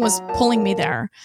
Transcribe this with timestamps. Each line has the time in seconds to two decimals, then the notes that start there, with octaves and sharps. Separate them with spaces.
0.02 F#3 A#5
0.28 A#3 A5
0.55 A#3